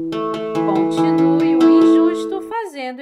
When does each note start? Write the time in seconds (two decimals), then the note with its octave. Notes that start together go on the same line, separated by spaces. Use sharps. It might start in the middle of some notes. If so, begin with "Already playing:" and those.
Already playing: E3
0.12 A3
0.34 A3
0.55 E3
0.75 E3
0.97 E3
1.18 E3
1.40 E3
1.60 A3 E4
1.81 A3